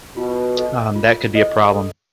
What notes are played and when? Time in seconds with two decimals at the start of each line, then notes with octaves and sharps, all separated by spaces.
0.17 B2 F4
0.56 A4 C5 D#5
0.96 F4
1.35 A4 C5 D#5
1.74 A4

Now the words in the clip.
um, that could be a problem.